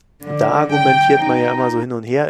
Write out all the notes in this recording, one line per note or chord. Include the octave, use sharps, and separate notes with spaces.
D3
G5
D#4